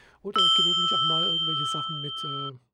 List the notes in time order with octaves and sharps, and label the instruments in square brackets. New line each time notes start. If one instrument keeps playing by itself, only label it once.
[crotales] E6 G7